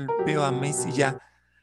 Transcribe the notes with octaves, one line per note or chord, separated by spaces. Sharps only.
A#4
F#3 G4
B2
B2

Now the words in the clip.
veo a Messi ya